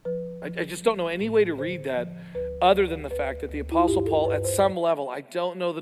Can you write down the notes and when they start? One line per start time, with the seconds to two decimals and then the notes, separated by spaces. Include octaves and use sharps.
0.05 F3 B4
0.44 F3
0.81 G3
1.20 A2
1.58 D3 C5
1.97 F3
2.34 D2 B4
2.73 D2
3.10 D2 B4
3.49 D2
3.72 E4
3.79 F4
3.88 G2 G4
4.07 A4
4.25 G2 B4
4.44 C5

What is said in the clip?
I, I, just don't know any way to read that other than the fact that the Apostle Paul, at some level, I don't know the